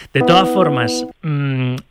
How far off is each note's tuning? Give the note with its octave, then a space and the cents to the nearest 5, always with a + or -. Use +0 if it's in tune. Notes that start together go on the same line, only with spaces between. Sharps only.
B3 +10 E4 -25